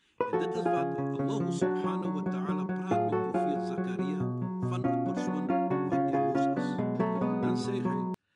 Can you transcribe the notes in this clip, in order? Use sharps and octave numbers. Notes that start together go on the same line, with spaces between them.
B4
F3 F#4 A4
F3
F4 G#4
C#3
C#3
C#3
F3
F#3 D4 F#4
F#3
F#3
F#3
F#3
F#3
A2 F4 G#4
F#3 F#4 A4
F#3 F4 G#4
F#3
F#3
F#3
B2
F#3
B2
B2 C#4 F4
F#3
B3 D4
F#3
F#3 C#4 F4
C#3 D4 F#4
C#3 C#4 F4
C#3 F4 G#4
C#3 C#4 F4
F#3 B3 D4
B2 G#3
F#3 A3
C#4
B2 G#3 B3
B2
B2
F#3